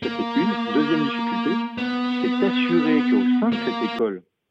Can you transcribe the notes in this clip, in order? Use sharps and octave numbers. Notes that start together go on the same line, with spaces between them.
A#3
B3
A#3